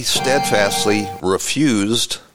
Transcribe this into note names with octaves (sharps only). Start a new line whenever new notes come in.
C2 D3 F#3 A#3 G5 C7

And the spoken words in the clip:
steadfastly refused,